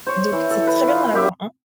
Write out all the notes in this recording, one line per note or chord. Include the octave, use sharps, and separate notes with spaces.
C5 C#5
E3
A4
B4
F4
F#2 G4 E5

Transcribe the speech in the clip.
Donc, c'est très bien d'en avoir un.